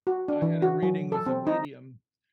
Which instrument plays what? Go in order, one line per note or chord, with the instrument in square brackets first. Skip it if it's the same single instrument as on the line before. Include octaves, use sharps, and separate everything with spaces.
[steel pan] F#4
D4
E3
F#4
F#3
A4
C4
D#4